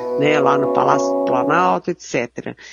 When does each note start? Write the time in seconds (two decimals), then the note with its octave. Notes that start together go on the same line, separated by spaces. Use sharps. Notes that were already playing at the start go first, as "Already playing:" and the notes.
Already playing: B2 B3 E4 B4
0.63 C#3 E3 C#4